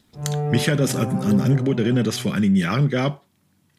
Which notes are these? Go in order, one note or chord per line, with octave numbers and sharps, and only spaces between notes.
D3
C3
B2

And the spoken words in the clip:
mich hat das an ein Angebot erinnert, das vor einigen Jahren gab.